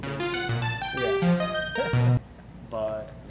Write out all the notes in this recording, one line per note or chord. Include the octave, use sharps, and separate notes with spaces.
C#3
F4
F#5
A#2
A5
G5
G4
F3
D#5
G6
A#4
B2